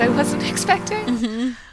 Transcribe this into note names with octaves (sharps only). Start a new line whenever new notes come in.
G2 A#2 F3 G3 A#3 D4